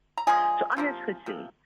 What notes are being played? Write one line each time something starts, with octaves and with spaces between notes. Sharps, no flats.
A#5
D3 F3 G#3 G#4 G#5
C3 F3 A#3
C3 F3